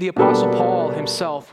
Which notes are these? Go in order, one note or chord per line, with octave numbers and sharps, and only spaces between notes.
B2 G3 A#3 D4 A4 B4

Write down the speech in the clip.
the Apostle Paul himself